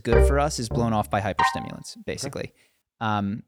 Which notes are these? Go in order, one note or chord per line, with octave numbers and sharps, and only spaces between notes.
C2 G4 A#4 D5 D7
D2
G5 A#5 C6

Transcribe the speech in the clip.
good for us is blown off by hyperstimulants, basically. Um,